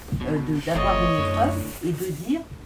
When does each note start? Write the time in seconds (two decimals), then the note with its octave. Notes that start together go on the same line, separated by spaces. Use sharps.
0.21 B2
0.75 G1 F3 A3 C4 C#5 D#5
1.18 F#2 A2 D3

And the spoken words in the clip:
euh, d'avoir une épreuve et de dire